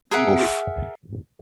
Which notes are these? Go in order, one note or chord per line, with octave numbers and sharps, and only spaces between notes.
G#4 A#4 E5 F#5